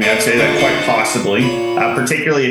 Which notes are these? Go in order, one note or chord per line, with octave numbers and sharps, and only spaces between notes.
A4 C5 C#5 D#5 E5 F#5
F2 D3 G#3 D4 C5 C#6
D#4 F#4 C5 D#5 F#5 A5
A#2 C#5 B5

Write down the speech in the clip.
me, I'd say that quite possibly, uh, particularly